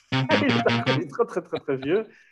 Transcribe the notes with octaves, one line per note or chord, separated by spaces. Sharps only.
C3
G#2
A#2
A#2
C3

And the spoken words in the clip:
il est très, très, très, très, très vieux.